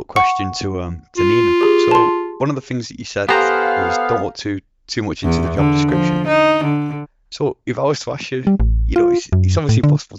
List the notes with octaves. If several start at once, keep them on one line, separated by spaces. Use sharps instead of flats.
F#5 C#6 C#7
F4
G4 G#4
A5 C6
B3 G4 A4 C5 F5 G#5 A#5
E2
D3
F3
D#4
D3
G3
A1
F4
F#2
A2
D3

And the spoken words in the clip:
up question to um to Nina. So one of the things that you said was don't look too too much into the job description. So if I was to ask you, you know, it's, it's obviously impossible